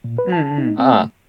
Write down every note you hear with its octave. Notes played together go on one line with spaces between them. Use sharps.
A#2
B4
A5
D#4
C4
A3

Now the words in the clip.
อืมอืมอ่า